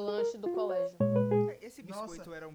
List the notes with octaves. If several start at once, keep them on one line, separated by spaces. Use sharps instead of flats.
G#4
A#4
F4
F#4
C#5
A#2 G#3 C#5
B4
G#4